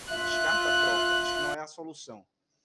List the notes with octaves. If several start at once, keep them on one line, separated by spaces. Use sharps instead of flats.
F4 E5 F#6